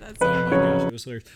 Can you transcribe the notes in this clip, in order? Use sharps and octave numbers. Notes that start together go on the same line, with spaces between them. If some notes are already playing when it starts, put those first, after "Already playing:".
F2 B4
C#3 F#3 C#5